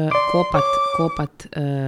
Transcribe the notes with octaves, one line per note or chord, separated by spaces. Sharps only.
D5 C6 D6
C#5 D6